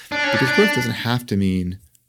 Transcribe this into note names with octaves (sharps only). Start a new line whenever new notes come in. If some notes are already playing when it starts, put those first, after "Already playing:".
D4
C#4
D4
D4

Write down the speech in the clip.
because growth doesn't have to mean